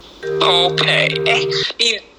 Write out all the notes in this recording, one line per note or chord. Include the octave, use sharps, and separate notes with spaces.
D#3 G4 A#4
C#4
D#3
C#4
C#3 G4 A#4
C#3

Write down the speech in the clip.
OK，哎，你